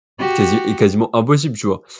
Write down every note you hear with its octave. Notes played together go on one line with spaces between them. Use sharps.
F#4 G4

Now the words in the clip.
quasi est quasiment impossible, tu vois?